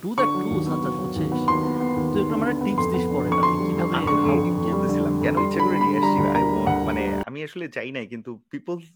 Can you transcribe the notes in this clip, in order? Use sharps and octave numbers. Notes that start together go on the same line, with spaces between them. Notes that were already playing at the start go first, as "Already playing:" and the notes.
D3 C#6
F#3
D#2
B3
F#3
F#3
D#2
B3
D#2 C6
B3
B3
D#2
D#2
D3
B3
B3
F2 C6
B3
D3
F2
C#6
D3 C6
G3
D3
D3
D3 C#6
F2
F2
F2
G3
D3
D3
F2
G3 C6
D3
B5
G3
B5
D3
G3 A#5
D2
A#3 A#5
G3
D2 F#5
D2
G3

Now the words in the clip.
do that to Sajjad বুঝছিস? তুই একটু আমার টিপস দিস পরে আর কি কীভাবে বলতেছিলাম? কেন ইচ্ছা করে নিয়ে আসছি? আই ওয়ান্ট মানে আমি আসলে চাই নাই কিন্তু পিপল